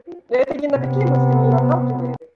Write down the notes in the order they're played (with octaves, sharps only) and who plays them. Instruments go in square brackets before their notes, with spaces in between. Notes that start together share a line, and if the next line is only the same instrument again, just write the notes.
[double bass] C3 B3